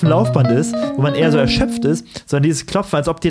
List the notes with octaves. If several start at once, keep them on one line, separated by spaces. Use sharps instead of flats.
B2 D5
D#5
A#3 E5
D#5
C#4 D5
C#5
A#3
B4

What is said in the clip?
dem Laufband ist, wo man eher so erschöpft ist, sondern dieses Klopfen, als ob dir